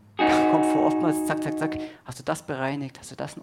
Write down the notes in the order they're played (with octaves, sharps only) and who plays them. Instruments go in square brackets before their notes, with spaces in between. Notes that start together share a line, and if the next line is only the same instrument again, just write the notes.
[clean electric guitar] D#4 F#4 G#4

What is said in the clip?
dann kommt vor oftmals, zack, zack, zack, hast du das bereinigt, hast du das in